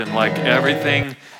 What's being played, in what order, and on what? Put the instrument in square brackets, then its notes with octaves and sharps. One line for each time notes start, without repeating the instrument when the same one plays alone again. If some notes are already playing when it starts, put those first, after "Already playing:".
[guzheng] E3 G#3
D#3 F#3
C#3 E3
D#3
B2
A#2